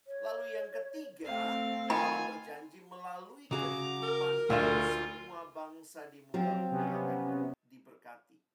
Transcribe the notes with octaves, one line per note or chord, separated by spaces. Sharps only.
C#5
A3 C4 F5
D#3 F4 G#5 B5
C#3 F#4 G#4 A#5 D6
A#4
D2 A3 E4 F4 E5
F3 F#3 C4
C3 B3 C#4